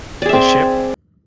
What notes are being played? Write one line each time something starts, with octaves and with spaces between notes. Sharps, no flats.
C4 G#4 D5 E5